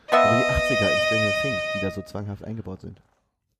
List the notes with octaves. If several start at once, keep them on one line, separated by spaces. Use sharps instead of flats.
F3 B3 D#5 E5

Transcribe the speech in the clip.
So wie die 80er in Stranger Things, die da so zwanghaft eingebaut sind.